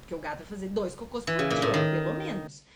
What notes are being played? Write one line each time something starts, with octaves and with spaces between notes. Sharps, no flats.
E3
C#3
A#2
A2
D#3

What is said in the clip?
Porque o gato vai fazer dois cocôs por dia, pelo menos.